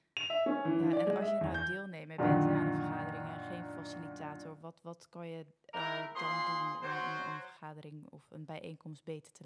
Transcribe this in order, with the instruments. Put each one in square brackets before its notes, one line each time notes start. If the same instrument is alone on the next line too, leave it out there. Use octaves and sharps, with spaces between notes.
[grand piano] F7
E5
C#4
E3
E3
D5
G#3
E5
E2
G6
[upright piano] F#2 A#2 D3 D#3 F3
[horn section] G#2 E4 A#4
A#2 F4 G#4 C6
F#3 F#4 C5